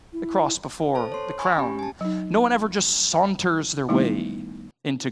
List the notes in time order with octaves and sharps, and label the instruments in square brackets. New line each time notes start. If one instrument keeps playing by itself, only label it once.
[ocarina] E4
[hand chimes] A4 C5 A5
C#5 C6
G#5 B5 C#6
C#4 G4
G#5 A5
[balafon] F#3 D#4
D#3 G3 A3 B3 D#4 E4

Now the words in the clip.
the cross before the crown. No one ever just saunters their way into